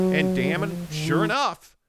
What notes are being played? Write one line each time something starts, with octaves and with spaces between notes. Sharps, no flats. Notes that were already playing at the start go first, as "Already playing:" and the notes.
Already playing: F#3
D#3
E3
F3
D#3
E3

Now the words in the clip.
And damn, sure enough,